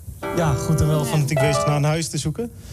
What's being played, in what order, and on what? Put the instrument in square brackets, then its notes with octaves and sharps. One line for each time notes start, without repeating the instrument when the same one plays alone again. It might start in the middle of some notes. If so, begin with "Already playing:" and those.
[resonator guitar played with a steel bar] E3 [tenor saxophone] G3
[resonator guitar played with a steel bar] G#3 E5
[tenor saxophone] D5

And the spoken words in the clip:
ja, goed en wel ja. fanatiek bezig naar een huis te zoeken.